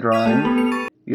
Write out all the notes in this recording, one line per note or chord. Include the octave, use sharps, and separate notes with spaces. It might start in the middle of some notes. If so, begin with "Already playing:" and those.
F6 G#6 B6 D#7 F7
A3 G4 A4
B3
C#7 F7
C#6 A6 D#7